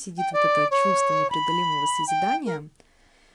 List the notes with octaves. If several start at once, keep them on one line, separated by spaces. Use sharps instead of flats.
G5
D5
C#5
B5
G5
A#4